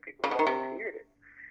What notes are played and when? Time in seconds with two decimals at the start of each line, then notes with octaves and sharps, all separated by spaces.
0.24 C#3
0.31 B2
0.39 D#3
0.47 C3